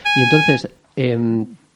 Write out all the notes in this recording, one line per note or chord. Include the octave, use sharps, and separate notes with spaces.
G#5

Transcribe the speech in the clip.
Y entonces, em,